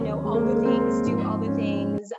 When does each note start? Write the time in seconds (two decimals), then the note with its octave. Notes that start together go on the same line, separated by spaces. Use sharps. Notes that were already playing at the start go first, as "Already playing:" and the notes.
Already playing: D#2 C#3 F#3 C4 C#4
0.24 G#3
0.34 A#3
0.45 G#3
0.55 A#3
0.65 C4
1.06 G#2 F3
1.47 C#4